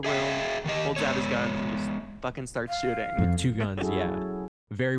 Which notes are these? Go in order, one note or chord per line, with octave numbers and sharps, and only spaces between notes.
G#4 E5 F5 G5
D#3 G4 D#5
G#3 B3 C#5
F5
F2
F#3 C#4 E4 F#4 G#4 A4